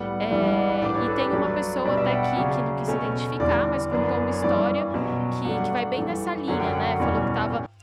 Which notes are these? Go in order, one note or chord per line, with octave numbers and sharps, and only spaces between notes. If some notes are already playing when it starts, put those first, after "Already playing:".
Already playing: A2 G3 B3 F#5
G2 E3 G3 D4
F#5
D5
B4
A2 E3 G3 D4 D5
C#5
B4
A4
G4
G2 F#3 A3 D4 B4
B2 G3 B3 D4 D5
E5
F#5
G5
F#5
C#3 F#3 C#4 D5
B2 A3 C#4
E2 D3 G3 D5
F#2 E3 B3 D4
C#5
G2 E3 G3 C#4 D5
B2 F#3 C#4
G2 F#3 A3 D4 F#5
G2 E3 A3
F#2 D3 F#3 A3 C#4 F#5
G5
F#5
E2 B2 G3 C#4
A2